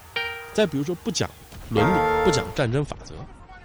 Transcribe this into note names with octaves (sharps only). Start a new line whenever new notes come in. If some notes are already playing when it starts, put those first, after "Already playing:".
A#4 G5
D#2 D#3 A4 A#4 F5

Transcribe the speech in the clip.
再比如说不讲伦理，不讲战争法则，